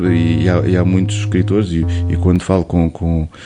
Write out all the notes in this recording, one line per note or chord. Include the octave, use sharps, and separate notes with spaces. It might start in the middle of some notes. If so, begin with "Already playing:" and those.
G#2
F2